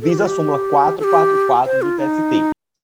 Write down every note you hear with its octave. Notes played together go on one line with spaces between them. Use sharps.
A4
G4
F4
G4
A4
G4
C5
F4
D#4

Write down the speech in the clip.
Diz a súmula 444 do TST.